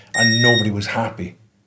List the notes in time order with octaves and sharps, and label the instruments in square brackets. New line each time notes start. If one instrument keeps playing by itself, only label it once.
[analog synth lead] A#6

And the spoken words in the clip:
And nobody was happy